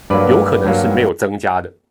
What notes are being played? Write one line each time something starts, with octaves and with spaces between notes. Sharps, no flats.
G2 F#3 A#3 B4 D5
G2 F#3 A#3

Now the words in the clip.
有可能是没有增加的，